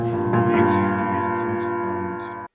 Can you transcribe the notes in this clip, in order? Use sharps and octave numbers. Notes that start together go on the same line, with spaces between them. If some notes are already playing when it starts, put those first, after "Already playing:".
Already playing: A#2
G2
A#2
G2